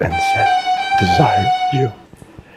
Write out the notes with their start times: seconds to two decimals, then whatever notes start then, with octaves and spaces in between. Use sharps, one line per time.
0.12 G5
0.45 F#5
0.80 G5
1.13 F#5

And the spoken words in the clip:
and said, desire you.